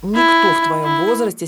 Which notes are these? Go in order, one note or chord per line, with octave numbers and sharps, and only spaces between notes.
E4
E4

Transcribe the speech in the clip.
Никто в твоем возрасте